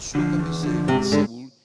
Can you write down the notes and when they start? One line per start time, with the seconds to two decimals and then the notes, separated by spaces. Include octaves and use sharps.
0.15 D3 F3
0.39 E2
0.63 D3 F3
0.88 G#2 C3
1.12 D3 G#3